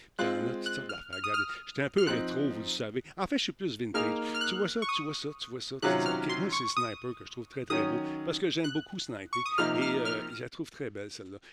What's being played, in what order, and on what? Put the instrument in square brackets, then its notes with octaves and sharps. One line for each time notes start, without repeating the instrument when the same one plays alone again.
[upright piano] G#3 C4 F4 [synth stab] F#6
[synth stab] F#6
F6
F6
D#6
F6
F6
[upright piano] F3 C4 D#4 [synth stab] F#6
[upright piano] A#3 D#4 G#4 [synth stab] F6
[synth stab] F6
F#6
C#6
D#6
[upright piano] C3 D#3 F#3 C#4 F4 [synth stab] F#6
[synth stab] F6
C6
C#6
D#6
[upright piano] D#3 F#3 C#4 [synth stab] D#6
[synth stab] F#6
C#6
D#6
[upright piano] C3 F3 A#3 D#4 A#4 [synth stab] F6
[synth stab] F6
F6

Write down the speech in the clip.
tu en as toutes sortes d'affaires. Regardez, j'étais un peu rétro, vous le savez. En fait, je suis plus vintage. Tu vois ça, tu vois ça, tu vois ça. Tu dis, OK, moi, c'est Sniper que je trouve très, très beau parce que j'aime beaucoup sniper et, euh, je la trouve très belle, celle-là.